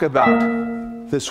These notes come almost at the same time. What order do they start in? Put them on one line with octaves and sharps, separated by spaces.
D#5 E5 A#3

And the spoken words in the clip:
about this